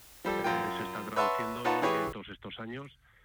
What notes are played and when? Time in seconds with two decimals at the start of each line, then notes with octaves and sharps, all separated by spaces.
0.25 F3 G3 A4
0.44 F#2 F4 G5
1.16 B4 C#5 E5 F#5 A5 C6
1.65 D#4 F4 B4 C#5 F#5 A5
1.82 E3 E4 G4 G#4 B4 C#5